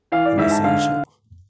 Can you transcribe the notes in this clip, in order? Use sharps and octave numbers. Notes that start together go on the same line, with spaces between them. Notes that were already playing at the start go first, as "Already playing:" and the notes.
E3 F5
D5
G#2 E5
A5
D3 F5